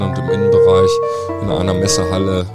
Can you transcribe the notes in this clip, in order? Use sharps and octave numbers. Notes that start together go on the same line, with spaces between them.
C3
A6
A#4
C5
C#6
D5
E4
D#3
A#6
C#5